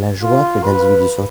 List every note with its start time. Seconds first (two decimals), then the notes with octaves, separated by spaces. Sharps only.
0.22 F4
0.64 B4